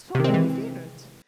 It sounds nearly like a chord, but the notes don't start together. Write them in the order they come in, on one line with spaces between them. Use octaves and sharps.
C3 D#3 C4 G#3 E3